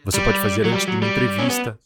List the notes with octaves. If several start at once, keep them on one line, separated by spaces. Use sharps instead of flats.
G3
F#3
G3
F#3
G3
C#4
B3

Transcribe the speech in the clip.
você pode fazer antes de uma entrevista.